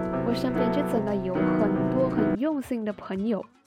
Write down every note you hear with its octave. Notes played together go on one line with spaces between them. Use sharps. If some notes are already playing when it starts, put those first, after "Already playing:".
Already playing: C3 F#3 B3 E4 A4
C3
F#3 B3 E4 A4
C3
D#3 F#3 B3 E4
C3
D#3 F#3 B3 E4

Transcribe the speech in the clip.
我身边就真的有很多很用心的朋友，